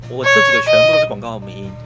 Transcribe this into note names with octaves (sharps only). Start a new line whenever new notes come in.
C#5
D#5